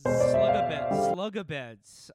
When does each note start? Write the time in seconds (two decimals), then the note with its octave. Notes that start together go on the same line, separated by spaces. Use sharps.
0.05 B2 G#3 C5
0.20 D5
0.34 E5
0.49 F5
0.91 D3 G3